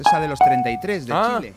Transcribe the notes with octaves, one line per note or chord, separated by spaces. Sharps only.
G#5
F#5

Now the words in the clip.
esa de los 33 de ah, Chile.